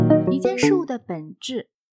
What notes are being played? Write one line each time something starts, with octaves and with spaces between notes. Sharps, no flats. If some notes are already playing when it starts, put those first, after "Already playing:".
Already playing: A#2 D#3 F#3
D#4
F#3
B3
D3